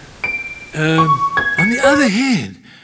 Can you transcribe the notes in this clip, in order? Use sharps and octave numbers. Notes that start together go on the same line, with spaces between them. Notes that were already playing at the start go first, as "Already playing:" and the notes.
D7
C#6
G#6
C#7
C#5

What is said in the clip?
um, on the other hand,